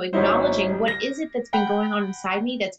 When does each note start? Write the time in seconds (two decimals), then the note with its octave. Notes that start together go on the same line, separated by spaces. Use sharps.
0.13 G#1 F#3 C#4 D#4 E4 C5
0.72 G3
0.88 A#6
1.53 F#5 G5 B5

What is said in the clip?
acknowledging what is it that's been going on inside me that's